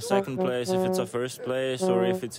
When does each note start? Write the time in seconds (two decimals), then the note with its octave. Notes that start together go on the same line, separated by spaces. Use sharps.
0.10 G3
0.38 F#3
0.67 F#3
1.81 F#3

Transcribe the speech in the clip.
second place, if it's a first place, or if it's